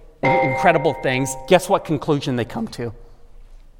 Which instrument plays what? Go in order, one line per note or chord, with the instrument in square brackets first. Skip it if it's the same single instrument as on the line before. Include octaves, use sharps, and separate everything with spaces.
[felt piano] C5 G5 A#5 C7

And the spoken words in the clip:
incredible things, guess what conclusion they come to?